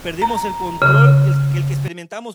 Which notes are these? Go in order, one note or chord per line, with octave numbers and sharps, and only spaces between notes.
A#5
C#3